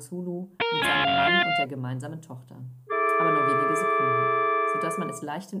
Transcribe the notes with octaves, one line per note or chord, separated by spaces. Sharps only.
A#4
C#4 F4
F#2 F5
F4
F5
E4 G#4 A4 D6